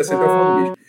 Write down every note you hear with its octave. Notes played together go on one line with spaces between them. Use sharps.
F#3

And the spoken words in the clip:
assim até o final do mês.